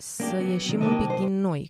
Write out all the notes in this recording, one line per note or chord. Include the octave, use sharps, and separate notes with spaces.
A#3 D4 G4
F#3 B3
C3 D#3 D4
C3 D#3 A#3 D#5 A5
C5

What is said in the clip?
să ieșim un pic din noi.